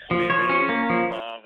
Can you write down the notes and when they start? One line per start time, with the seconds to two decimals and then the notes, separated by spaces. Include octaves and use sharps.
0.11 F3
0.30 F3 C#5
0.49 C#4
0.69 A#3
0.90 F3